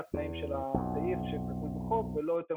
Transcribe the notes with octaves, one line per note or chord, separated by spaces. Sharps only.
E2
B1 F2